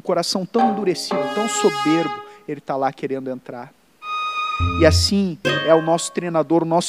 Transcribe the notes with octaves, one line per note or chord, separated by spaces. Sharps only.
C#3 G#3 G5
C#3 C4 G#4 D5
D#6
F2
C5 C#5 D#5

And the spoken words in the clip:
coração tão endurecido, tão soberbo, Ele está lá querendo entrar. E assim é o nosso treinador, o nosso